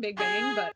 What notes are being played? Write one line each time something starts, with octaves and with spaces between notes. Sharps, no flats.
G#4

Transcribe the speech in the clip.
Big Bang, but